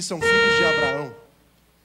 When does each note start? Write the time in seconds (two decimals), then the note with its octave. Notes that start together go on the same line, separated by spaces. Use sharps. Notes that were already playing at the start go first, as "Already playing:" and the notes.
0.23 A#4